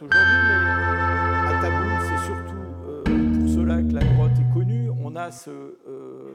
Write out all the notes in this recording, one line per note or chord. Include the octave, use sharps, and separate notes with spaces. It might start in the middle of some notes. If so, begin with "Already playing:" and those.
F2 A4 G6
D#2
B2